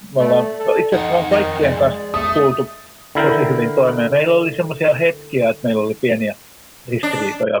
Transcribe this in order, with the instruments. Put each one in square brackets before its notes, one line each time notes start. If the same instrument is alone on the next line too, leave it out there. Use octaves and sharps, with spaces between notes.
[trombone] A3 [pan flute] D5
[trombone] A4
[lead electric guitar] C2 F2 [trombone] D#4 [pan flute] F#5
[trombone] D#3 [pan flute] D#5
[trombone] G#3 [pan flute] D5
[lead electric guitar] A3 [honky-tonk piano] D#6
[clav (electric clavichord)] D3 E4 A#4 G5
[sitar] D4